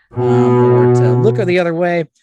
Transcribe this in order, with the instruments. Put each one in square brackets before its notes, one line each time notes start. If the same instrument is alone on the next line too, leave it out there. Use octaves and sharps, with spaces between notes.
[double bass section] B2